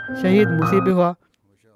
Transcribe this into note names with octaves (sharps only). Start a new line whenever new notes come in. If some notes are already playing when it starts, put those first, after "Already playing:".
Already playing: G6
C4
A#2
A#2 G6
F3
D#6
C4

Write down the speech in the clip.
शहीद मुसीब हुआ